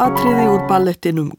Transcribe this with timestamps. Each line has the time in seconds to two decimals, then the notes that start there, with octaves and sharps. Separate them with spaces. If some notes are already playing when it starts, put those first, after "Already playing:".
0.04 C#3 F#3 C#4 C#6
0.15 B5
0.27 B5
0.33 F#5
0.38 C#3 F#3 C#4 A5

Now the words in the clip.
atriði úr ballettinum